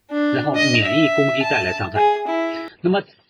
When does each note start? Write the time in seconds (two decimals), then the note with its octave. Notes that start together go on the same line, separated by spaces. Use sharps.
0.11 D4
0.55 D#5
0.85 E5
1.43 A5
1.96 G#4
2.27 E4